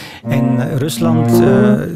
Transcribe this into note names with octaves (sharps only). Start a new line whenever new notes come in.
A#2
A#2
F3
G3
G#3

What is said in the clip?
En Rusland uh,